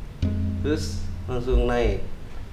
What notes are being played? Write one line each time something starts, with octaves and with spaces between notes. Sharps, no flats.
F2 G#3